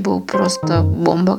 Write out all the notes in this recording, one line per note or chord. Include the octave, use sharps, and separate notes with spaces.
C5
D#3
F#2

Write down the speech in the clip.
был просто бомба